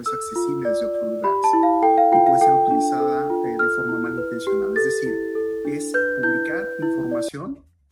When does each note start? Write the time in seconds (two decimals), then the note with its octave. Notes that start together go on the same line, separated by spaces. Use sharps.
0.06 A4 E6
0.36 F4
0.65 D5
0.95 D5
1.24 G4 B5
1.44 A5
1.53 E4
1.63 F5
1.82 A4 G5
1.98 F5
2.12 F4 G5
2.26 F5
2.41 A4 G5
2.71 D4
3.00 A4
3.30 F4
3.59 A4 F6
3.89 E4
4.18 B4
4.47 G4
4.76 A4 A6
5.06 E4
5.35 A4
5.65 D4
5.94 B4 G6
6.23 E4 G6
6.53 B4
6.82 E4
7.11 D5